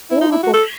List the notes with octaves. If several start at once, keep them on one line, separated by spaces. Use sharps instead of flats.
E4
D#4
E4
F#4
A4